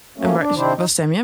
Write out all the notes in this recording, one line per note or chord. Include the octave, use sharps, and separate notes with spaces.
F#3 A3 A#3 C#4
D4
C3 D#3 C4 D4 E4 C5
D#4